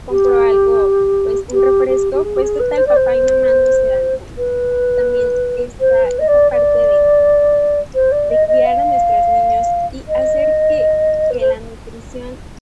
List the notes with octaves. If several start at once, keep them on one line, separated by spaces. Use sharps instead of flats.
G4
G4
G4
G4
G#4
G4
G#4
B4
C5
D5
C5
B4
C5
B4
D#5
D5
D5
C5
D5
D#5
D#5
F5
D#5
B4
C5